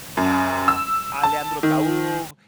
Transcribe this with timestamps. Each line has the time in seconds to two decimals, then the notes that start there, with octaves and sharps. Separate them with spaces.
0.17 F#2
0.68 E6
1.23 A5
1.63 D#3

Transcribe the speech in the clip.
a, Leandro Taub,